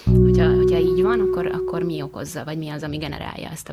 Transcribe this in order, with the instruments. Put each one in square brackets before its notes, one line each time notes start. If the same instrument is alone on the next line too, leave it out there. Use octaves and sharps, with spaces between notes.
[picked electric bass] B1 [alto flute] F#4